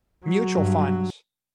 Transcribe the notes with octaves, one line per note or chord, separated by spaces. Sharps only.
F#3
G2